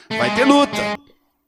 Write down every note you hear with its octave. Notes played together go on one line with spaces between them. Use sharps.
A3
G#3
A3
G#3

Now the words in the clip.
vai ter luta.